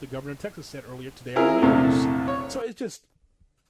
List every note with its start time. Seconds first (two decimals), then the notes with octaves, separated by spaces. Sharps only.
1.36 C4 E4 F4 G#4 A#4
1.62 A#1 E2 C3 A3
2.28 C#5